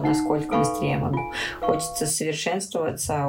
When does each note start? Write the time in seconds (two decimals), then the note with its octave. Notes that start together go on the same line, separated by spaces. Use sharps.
0.03 D#4 F#5
0.51 A4 B4 F5 G#5 B5 C#6
1.14 F4 G#5
1.62 B4 F5 C#6